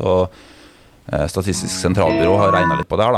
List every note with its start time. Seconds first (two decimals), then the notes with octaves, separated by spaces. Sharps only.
1.54 F#2
1.91 G2
2.06 A3 C4 E4 A#4 E5
2.39 E3 C#6
2.54 B5 F#6 A6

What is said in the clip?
og eh, Statistisk sentralbyrå har regna litt på det her.